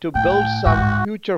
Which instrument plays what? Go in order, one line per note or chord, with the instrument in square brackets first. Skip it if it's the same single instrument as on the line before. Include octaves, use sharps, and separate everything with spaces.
[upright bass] A2 [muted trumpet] G5
[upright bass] G#2 [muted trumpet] F#4